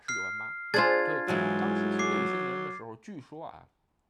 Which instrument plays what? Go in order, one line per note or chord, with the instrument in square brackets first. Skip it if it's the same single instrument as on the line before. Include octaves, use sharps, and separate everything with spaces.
[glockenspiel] F6 C7
[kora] D4 F4 [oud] G#4 C5 [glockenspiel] G#6 A6
[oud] G#2 E3 G#3 [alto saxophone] F#3
[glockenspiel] D6 C7